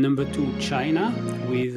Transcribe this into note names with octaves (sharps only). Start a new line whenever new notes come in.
D#2 C#3 F3 G#3 C#5 C#6
F2 F3 G#3
A#2 F3 G#3 D#5 D#6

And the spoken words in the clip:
number two, China with